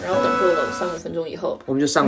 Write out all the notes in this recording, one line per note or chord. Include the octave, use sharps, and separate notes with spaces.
B3 C#4 B4 C#5 E6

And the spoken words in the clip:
然后等够了三五分钟以后，我们就上去。